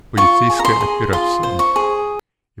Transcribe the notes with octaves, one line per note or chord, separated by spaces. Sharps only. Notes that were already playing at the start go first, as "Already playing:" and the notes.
F4 C#6
G#4
A#5
C6
G#4
F4 C6
C5
C#6
G#4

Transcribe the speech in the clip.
полицейская операция. И